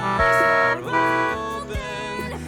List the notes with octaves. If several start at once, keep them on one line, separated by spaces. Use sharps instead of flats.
G3
A#4 C#5 E5
E4 G4 B4